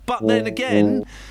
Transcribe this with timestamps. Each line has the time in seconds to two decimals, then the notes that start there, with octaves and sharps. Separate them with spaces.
0.22 A2
0.70 G#2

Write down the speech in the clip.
But then again,